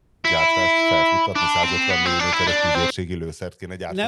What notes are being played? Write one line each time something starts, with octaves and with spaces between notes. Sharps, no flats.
E4
D4
C4
B3
C4
D4
E4
D4
C4